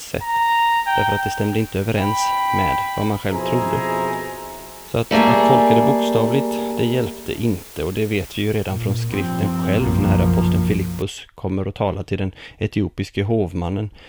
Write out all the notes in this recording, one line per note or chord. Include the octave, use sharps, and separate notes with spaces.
A#5
G5
G5 B5
F2 B2 E4 G#4 C5 A#5
G3 A3 A#3 G#4
A#2
G2 F3 C4
F#1 B1 F#2 F3 A#3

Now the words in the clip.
sätt. Därför att det stämde inte överens med vad man själv trodde. Så att, att tolka det bokstavligt, det hjälpte inte och det vet vi ju redan från skriften själv när aposteln Filippus kommer och talar till den etiopiske hovmannen.